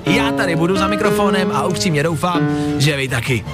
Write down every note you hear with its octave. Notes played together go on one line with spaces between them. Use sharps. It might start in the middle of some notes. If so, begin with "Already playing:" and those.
C#3
D#4
G#3
D3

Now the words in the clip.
Já tady budu za mikrofonem a upřímně doufám, že vy taky.